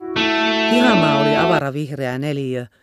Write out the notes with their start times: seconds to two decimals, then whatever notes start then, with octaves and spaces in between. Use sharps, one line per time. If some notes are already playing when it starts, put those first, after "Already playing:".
Already playing: E4 F#4
0.16 A3 E4
0.72 B3
0.80 C#4
0.88 D4
0.97 E4
1.37 F#4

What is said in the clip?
Pihamaa oli avara vihreä neliö,